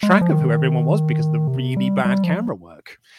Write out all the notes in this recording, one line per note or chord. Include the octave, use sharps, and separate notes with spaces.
G#3
G3
F3
D#3
C3
G3
G3
F3